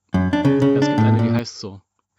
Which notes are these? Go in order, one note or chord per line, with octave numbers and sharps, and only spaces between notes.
F#2
D4
C#3
C#3
D4
A2
A#2